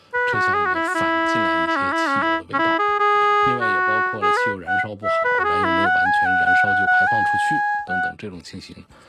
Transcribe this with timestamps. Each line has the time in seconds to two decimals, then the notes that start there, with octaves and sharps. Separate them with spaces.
0.14 B4
0.34 F#4
0.54 G#4
0.66 F#4
0.75 E4
0.88 F#4
0.95 E4
1.67 E4
1.77 C#4
1.93 E4
2.07 C#4
2.23 E4
2.54 C#4
2.59 E4
2.79 G#4
3.00 G#4
3.61 F#4
4.22 G#4
4.37 B4
4.68 F#5
5.04 E5
5.25 B4
5.39 F#4
5.44 G#4
5.65 E4
5.86 F#5
6.06 G#5
6.26 F#5
6.46 F#5
6.66 F#5
6.87 F#5
7.07 G#5
7.89 F#5